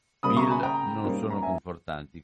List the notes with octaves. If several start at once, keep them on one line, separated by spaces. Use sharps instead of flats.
C#3 G3 A#3 B5 D#6
A#5 C#6
G#5 B5
G5 A#5
G#2 G3 A#3 C#4
A#5
E5 G#5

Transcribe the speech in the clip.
PIL non sono confortanti.